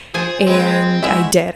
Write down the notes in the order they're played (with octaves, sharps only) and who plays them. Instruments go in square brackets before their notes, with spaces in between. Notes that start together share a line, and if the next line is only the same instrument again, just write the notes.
[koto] F3 C5 G#5 [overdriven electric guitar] G#4
[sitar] G#3 B4 [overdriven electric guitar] C4
[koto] G#3 [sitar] E4 F#4 E5